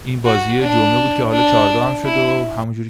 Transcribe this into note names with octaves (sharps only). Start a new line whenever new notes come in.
F#4
D4
D4
E4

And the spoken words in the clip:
این بازی جمعه بود که حالا 14 هم شد و همونجوری